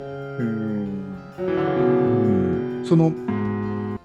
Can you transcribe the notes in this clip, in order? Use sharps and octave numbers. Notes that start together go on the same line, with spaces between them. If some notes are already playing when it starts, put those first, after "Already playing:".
Already playing: C#3
F#3
E3
D3
C#3
B2
G#2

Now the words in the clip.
うん。うん、その